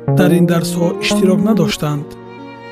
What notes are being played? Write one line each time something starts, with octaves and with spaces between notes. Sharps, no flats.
C#3
D3
E3
F3
F#3
F3
F#3
G#3
G3
G#3
G#3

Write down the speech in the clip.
дар ин дарсҳо иштирок надоштанд.